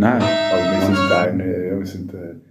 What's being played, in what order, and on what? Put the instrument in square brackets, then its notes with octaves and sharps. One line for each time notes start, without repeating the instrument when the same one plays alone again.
[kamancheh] D#4 E5
C#5 F6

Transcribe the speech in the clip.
Nein. Also wir sind, ein, ja, wir sind äh,